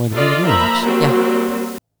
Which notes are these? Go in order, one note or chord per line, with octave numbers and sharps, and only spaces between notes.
F4 A4 D5 D#5
F3 A#3 E5 A#5 B5
F#3 G3 A#3 C4 F#4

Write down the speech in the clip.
mõeldud millegi muu jaoks. jah.